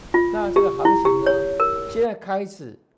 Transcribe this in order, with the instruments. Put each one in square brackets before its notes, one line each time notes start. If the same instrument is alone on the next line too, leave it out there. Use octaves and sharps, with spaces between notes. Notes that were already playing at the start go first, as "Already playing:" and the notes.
[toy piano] F4
G4
E4
G4
C#5
A#4